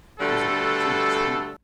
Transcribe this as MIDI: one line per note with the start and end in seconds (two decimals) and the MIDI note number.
0.19 1.50 47
0.19 1.50 50
0.19 1.50 55
0.19 1.50 57
0.19 1.50 69